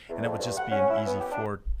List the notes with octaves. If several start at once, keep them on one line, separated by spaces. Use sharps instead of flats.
E2
F2
G2
F#5
C#4
E4
B3
G4
D4